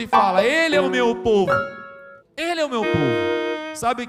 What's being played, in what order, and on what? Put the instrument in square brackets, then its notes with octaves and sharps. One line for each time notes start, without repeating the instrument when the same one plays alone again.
[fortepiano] G5 A5 B5 C#6 D6
D5
F#3
C#5 E6 F6
[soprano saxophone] D#4 [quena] F4 [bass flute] A#4